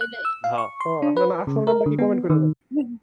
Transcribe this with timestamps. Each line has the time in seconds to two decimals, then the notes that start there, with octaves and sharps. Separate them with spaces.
0.01 F#6
0.25 E6
0.44 F5
0.58 C#6
0.80 C6
1.02 D4
1.17 B4
1.47 C#3
1.67 A#4
1.86 D3
1.99 B3
2.30 D#3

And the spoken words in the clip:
হ্যাঁ আপনার না আসল নামটা কি কমেন্ট করে দেন?